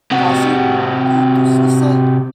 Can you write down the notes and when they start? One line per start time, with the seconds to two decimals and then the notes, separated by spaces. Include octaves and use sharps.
0.12 C3 F#4